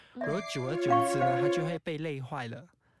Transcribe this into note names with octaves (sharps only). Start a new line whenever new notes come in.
D5 E5 D6 C7
F4 C#5
C#4 F5 C#6
C5 F5